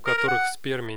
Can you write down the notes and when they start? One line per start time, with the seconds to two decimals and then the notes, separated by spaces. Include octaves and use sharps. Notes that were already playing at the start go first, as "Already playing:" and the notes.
0.06 A#4
0.17 A#4
0.28 F#5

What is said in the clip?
которых в сперме